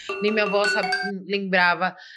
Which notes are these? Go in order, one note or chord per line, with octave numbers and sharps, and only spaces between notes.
G4
G4
G4
G4 F#6
F#5
G6